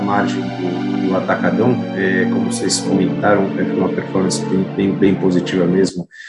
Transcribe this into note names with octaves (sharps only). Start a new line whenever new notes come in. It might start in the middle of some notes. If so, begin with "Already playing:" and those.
Already playing: B2 G3 B3 D4 F5 F#5
G5
F#5
A#2 F#3 A#3 C#4 G5
B4
C#3 F3 A3 D4 A4
A#4
A#4
D3 F3 A3 C4
A#4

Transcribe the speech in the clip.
margem do, do atacadão. É, como vocês comentaram, é, foi uma performance bem, bem, bem, positiva mesmo,